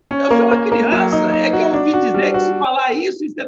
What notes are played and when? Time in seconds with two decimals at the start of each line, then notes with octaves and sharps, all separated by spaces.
0.11 C#4
0.31 A#3
0.51 A#3
0.72 A#3
0.92 F#3
1.12 D#4
1.32 D#4
1.53 F#4
1.74 D4
1.94 F#4
2.14 G3
2.34 F#4